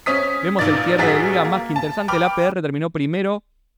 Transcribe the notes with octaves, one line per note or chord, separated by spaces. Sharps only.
C#4 C5 D#6 B6
A1 A#2 D#3 D5 A6
A1 F#3 F#4 G#4 A6 B6
A#3
A5
G5 B5 D6 F6